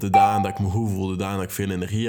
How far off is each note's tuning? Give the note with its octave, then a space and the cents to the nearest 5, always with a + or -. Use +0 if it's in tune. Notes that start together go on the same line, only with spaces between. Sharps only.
G5 +5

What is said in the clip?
de dagen dat ik me goed voel, de dagen dat ik veel energie